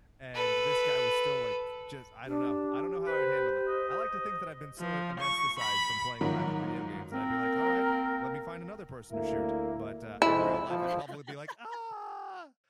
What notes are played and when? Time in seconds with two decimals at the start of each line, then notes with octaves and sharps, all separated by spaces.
0.34 A4 B4
2.26 D4 G4
3.06 B4 C5
3.68 D#5
4.79 F3
5.19 C#6
5.58 B5
6.21 G#2 D#3 F3 F#3 A#3
7.12 A#3 C4 A#4
9.12 D2 A#3 E4
10.22 F2 G#2 E4
10.70 F3